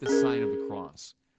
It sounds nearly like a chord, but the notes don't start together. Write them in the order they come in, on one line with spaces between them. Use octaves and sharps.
G#4 C#4 A#4